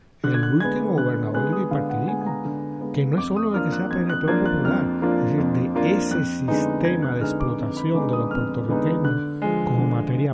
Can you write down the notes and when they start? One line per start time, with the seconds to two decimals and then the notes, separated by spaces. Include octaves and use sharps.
0.24 D3 F#6
0.34 G#6
0.43 F#6
0.60 G#3 B3 G#6
0.97 D3 F#6
1.34 G#3 B3 F#6
1.53 D#6
1.71 D3 F5
1.90 F#5
2.07 G#3 B3 G#5
2.21 G#5
2.27 A#5
2.45 D3
2.81 G#3 B3
3.18 F2 D6
3.36 D#6
3.54 F3 A#3 D4 F4 F6
3.73 F#6
3.90 F2 G#6
4.10 F#6
4.27 F3 A#3 D4 F4 G#6
4.45 F#6
4.64 F2 F6
5.01 F3 A#3 D4 F4
5.38 F2
5.75 F3 A#3 D4 F4
6.11 F2 F#6
6.48 D3 G#3 B3 D#4
6.84 F2 G#6
7.02 F#6
7.21 D3 G#3 B3 D#4 F6
7.40 D6
7.58 F2
7.77 B5
7.94 D3 G#3 B3 D#4 D6
8.13 D#6
8.31 F2 F6
8.69 D3 G#3 B3 D#4
9.04 D3 F#6
9.42 F3 G#3
9.78 D3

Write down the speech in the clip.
el último gobernador del bipartidismo que no es solo de que sea PNP o popular, es decir, de ese sistema de explotación de los puertorriqueños como materia